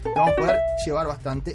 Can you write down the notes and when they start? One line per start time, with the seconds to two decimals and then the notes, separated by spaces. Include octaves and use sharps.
0.05 A4
0.16 G#5
0.27 D5
0.37 F#4
0.48 E5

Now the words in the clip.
Lo vamos a poder llevar bastante.